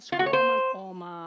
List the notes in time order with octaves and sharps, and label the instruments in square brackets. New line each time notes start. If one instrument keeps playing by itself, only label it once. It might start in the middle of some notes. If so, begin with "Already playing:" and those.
[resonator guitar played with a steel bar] F4
F#4
C#5
C5